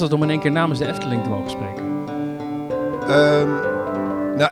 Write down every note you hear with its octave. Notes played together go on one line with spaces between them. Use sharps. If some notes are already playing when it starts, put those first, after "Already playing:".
Already playing: D3
G3
D3
G3
C4
G3
D3
D3
D3
D3 C5
B4
D3
G4
A4
G3
B4
G2 C5
E5
G2
E5
D5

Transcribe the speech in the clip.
het om in één keer namens de Efteling te mogen spreken? Ehm, nou,